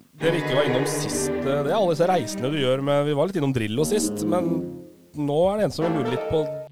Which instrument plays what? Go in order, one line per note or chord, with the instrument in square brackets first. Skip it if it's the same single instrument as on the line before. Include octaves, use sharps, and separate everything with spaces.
[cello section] D3 D#3 D#4 F#4 G#4 B4
E2 D3 D4 G4
G3
G3 D#4
[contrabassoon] D#2
G#2
F2
[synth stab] E3 A3 D4 [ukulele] G4 C#5 F5
[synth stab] A4 A#4
[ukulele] D#5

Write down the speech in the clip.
det vi ikke var innom sist, eh, det er alle disse reisene du gjør med Vi var litt innom Drillo sist, men nå er det en som vil lure litt på